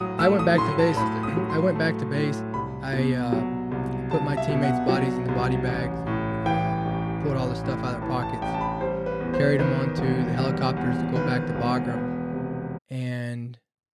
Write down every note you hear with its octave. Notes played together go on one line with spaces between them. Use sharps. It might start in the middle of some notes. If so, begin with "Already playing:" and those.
Already playing: A2 F#3 D#6
A3 E6
D#6
A2 C6
A5
A2 B5
D#6
F#3
C6
A3
A2
C2 B5
B2
F#3
C2
C2 A5
E5
B2
F#5
F#3
C2
A1
A2
E3 G5
A1
A1
A2
E3 A5
A5
A1 G5
A5
B5
G3 C5
B4
E2
C5
D#3 B4
E1
G3
E2
D#3 B4
E1
B3
C3